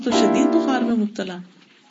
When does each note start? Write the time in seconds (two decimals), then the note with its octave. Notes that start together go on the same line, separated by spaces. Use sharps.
0.10 A#3 D4 E4 F4 G4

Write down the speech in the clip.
تو شدید بخار میں مبتلا۔